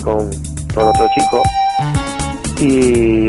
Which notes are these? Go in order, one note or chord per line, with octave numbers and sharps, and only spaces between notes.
G5
D3
C#4